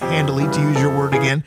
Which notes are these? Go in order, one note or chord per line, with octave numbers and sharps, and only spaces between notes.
F2 G4
C#3 E3 G3
B4
F2 A4
C#3 E3 G#4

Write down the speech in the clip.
handily, to use your word again.